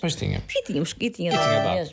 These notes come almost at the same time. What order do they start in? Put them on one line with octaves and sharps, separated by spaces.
G5 E5 D5